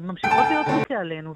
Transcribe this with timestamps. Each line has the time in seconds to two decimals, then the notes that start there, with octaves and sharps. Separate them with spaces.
0.23 D2 G5
0.31 A5
0.38 G5
0.66 D3 A3 C4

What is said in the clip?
ממשיכות להיות בקהלנו,